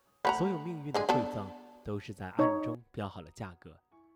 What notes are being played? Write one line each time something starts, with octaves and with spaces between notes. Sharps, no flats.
A3 C#5 F#5 A#5 B5
D3 G#3 G#4
B3 D4 A4
D#4 C#5